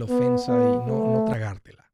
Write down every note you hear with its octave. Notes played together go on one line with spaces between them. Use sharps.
B3
B3
A3